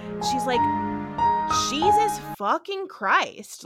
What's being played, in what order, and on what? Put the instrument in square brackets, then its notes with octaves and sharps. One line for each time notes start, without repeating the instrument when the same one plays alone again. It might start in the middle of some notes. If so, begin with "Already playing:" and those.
Already playing: [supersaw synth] A#2 F3 G#3
[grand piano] G#5
[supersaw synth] G2 D3 G#3 D4 F4 [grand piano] A#5
[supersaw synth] F2 D#3 G#3 D#4 [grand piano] A#5
[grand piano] D#6
[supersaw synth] D3 G#3 D#4 [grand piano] G#5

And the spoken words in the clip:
And she's like, Jesus fucking Christ.